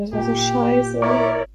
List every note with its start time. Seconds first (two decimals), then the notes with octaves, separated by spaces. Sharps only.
0.13 A#2 G4
1.02 E4 A#4 C#5 D5